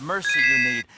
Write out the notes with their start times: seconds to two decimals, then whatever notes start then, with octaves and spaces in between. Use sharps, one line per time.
0.25 G#6
0.29 D#7
0.34 B6
0.39 C7
0.44 E7